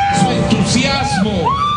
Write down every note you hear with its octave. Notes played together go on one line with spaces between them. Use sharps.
A#2 D3 F3 G3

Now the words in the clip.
entusiasmo,